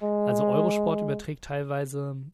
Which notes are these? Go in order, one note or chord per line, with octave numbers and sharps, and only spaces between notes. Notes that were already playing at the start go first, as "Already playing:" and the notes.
Already playing: G#3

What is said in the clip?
also Eurosport überträgt teilweise